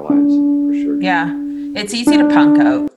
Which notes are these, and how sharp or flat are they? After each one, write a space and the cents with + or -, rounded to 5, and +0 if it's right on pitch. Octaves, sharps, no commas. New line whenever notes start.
D4 -35
D4 +10